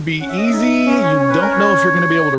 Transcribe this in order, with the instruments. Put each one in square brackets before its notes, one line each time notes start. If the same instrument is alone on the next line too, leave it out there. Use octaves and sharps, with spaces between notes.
[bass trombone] C#4 [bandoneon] F#5
[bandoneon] E5
D#5
E5
[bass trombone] D#4
C#4
[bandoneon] C#5
[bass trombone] C#4 [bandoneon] C#5
[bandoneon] B4
A#4
C#5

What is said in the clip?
be easy. You don't know if you're going to be able to